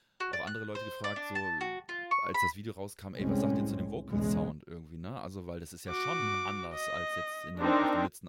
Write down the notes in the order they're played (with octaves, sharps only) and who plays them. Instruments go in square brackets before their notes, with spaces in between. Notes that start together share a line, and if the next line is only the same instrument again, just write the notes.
[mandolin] F#4
D5
F#6
C5
D5
D4
A5
F#4
F4
C#6
B5
[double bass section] C2 F#2 A2 G#3 C4 C#4
B1 E2 C#3 G#3
[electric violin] F#4 D6
D#5
[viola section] C4 D4 [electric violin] D#4 A#4